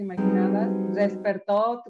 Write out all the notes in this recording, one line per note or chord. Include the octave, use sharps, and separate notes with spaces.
F#3 G3 B3 C4 D#4 G#4